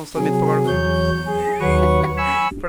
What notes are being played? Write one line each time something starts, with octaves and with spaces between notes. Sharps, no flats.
C3 F#3 G#4
E2 F#3 C#5 G6
G#4
D#2 F#3 B4 C#5 F#5 C#6
G#5 B5 C#6 E6